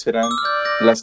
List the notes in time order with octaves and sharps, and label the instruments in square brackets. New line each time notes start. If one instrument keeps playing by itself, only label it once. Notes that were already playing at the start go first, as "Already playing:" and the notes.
[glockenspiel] D6
E6
F6
[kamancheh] D5 [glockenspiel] G6
[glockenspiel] G6 A#6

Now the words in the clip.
serán las